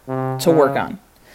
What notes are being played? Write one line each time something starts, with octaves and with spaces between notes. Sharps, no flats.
C3
C#3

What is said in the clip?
to work on.